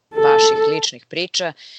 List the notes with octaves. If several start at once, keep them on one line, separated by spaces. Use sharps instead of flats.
A4